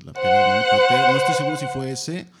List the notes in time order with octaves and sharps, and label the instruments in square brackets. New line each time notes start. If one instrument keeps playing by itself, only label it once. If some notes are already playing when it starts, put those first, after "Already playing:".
[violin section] C5 F#5